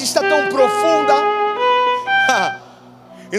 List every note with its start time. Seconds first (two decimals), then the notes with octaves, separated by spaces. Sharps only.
0.21 G4
0.57 G#4
1.59 B4
2.07 G5